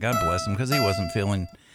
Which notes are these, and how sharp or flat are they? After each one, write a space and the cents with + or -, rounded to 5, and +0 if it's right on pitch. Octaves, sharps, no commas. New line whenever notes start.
E5 -10
E5 +35